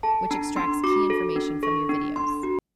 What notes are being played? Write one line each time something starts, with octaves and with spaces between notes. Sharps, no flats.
A4 A5
D4 A#5
D4 C6
F#4 D6
A4
D4
A4 C#6
D4
D4 C6
F#4